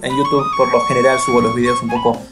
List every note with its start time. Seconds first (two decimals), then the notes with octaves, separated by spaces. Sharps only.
0.10 B5
0.25 C#6
0.39 D#6
0.53 C#6
1.65 C#6
1.89 G#5
1.96 B5